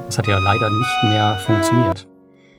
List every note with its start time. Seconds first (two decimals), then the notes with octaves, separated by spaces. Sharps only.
0.24 D#6
0.82 F#5
1.46 E4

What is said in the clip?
Das hat ja leider nicht mehr funktioniert.